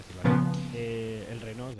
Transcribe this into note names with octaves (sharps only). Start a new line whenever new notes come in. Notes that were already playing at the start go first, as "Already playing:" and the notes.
A#2 C#3 F3 B3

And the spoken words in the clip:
decirlo así. Eh, el frío.